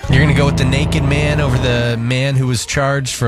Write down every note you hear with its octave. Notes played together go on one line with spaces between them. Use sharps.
E1 A1 E2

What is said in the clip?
You're going to go with the naked man over the man who was charged for